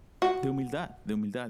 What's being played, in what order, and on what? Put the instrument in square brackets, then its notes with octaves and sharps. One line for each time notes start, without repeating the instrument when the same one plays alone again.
[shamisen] F#4